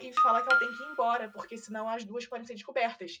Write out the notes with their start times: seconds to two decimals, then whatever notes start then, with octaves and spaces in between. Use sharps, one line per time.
0.17 D#6
0.50 F6